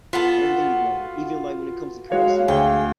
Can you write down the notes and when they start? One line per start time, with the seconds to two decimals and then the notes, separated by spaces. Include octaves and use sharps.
0.13 B3 F4 F#4 A4
2.12 G#3 F#4 C#5 F5
2.48 D2 G#4 G5